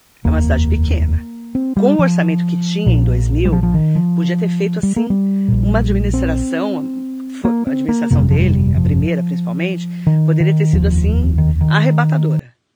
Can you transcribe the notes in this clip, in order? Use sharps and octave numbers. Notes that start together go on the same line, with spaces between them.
F1 D#2 A#3
C4
G3
F3
A#1 A#2
G3
F3
F3
D#3
F3
G3
A#3
G3
A#1 A#2
C4
A#3
C4
A#3
G1 F2 C3 A#3
G3
F3
G3
F3
D#3
D#3
F1 D#2 F3
D#3
D#3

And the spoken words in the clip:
É uma cidade pequena. Com o orçamento que tinha em 2000, podia ter feito assim uma administração, a administração dele, a primeira principalmente, poderia ter sido assim arrebatadora,